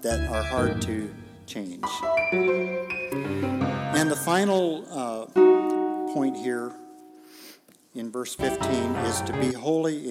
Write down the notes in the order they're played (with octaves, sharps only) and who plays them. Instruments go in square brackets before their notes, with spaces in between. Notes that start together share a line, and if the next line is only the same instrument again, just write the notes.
[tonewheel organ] D2 E4 G#5
E5 G#5 D6
F#2 A2 D#3 A#3 G5
[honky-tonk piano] B5
E5
D7
F#3
C5
D#7
C#3
G2
C4
C#2
G6
[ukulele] D#4 F#4
[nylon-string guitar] G3 E4 G4
[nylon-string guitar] F#2 G#3 G4 [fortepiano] E5 A#5 B5
[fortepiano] C2 A2
G5
[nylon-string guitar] A2 C#3 [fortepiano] D4 G#4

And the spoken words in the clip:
that are hard to change. And the final uh, point here in verse 15 is to be holy